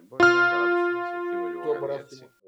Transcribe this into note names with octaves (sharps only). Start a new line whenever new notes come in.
F4 F6